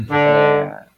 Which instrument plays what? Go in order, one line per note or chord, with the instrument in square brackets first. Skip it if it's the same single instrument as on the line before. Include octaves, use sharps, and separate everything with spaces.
[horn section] D3